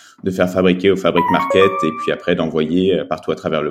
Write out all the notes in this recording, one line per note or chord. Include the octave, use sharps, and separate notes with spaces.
B5
A#5
C#6
C#5
D6